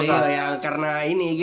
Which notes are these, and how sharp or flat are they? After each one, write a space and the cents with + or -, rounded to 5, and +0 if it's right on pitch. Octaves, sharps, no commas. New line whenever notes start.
F#4 +0